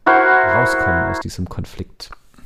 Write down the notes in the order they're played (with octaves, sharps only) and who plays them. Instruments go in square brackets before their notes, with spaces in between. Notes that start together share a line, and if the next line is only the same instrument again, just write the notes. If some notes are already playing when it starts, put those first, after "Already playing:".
[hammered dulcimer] E4 F#4 A#4 C5